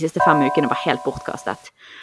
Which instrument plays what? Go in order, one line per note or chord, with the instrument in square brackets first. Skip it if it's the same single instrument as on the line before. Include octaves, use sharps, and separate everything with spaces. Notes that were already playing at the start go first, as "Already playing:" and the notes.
[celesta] D5 E5 F#5 B5 C6 G6